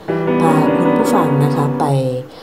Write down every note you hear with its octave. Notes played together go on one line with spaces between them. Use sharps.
E3 G3
G3 B3
A#3 C#4
B3 D4
B3 D4
B3
A#3 C#4